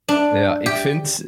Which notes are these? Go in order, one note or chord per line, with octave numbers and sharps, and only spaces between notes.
D4
G4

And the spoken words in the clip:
Ja, ik vind...